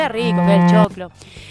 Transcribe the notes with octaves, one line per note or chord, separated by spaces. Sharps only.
F3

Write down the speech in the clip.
Qué rico que es el choclo.